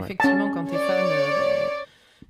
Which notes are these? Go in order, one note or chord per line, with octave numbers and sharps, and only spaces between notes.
C#4 A5
C#5 D5